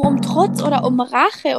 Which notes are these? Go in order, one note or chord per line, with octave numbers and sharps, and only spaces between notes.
C#3 F#3 G3 A#3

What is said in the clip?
um Trotz oder um Rache